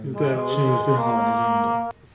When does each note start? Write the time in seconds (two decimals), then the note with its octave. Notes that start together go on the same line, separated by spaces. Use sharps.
0.15 G#3
0.98 A#3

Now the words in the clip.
对是非常好玩的一项运动。